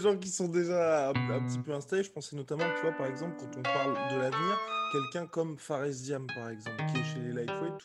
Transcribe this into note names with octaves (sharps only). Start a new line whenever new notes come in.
B2
B3 D4
C#4 C#5 F5
G#5
A3 C#6
D#6
G#5
D5
D#3
D#5
G3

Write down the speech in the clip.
gens qui sont déjà un, petit peu installés. Je pensais notamment, tu vois, par exemple, quand on parle de l'avenir, quelqu'un comme Fares Diam, par exemple, qui est chez les Lightweight,